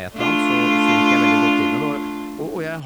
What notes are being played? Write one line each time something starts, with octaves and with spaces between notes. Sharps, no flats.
A3 D4 F4